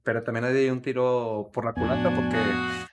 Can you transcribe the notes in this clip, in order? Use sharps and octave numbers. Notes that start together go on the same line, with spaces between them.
F2 A2 B3 D4 F#4 G#5
F#4 F5 D#6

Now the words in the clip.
Pero también hay un tiro por la culata porque